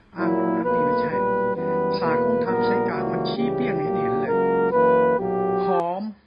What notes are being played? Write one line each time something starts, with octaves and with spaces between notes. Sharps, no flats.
A#2 F#3 A#3 E4
B1 B2 A#3 B4
B1 A#2 G3 B4
F#2 E3 G3 B3 B4
E2 B2 A#3 B4
A#1 A#2 G3 B3 A#4
C#2 C#3 E3 G3 A#3 F#4
C#2 C#3 E3 G3 G4
B1 A#2 F#3 A#3
C#2 C#3 F#3 A#3 A#4
F#2 E3 A#3 B4
B1 A#2 F#3 A#3 G4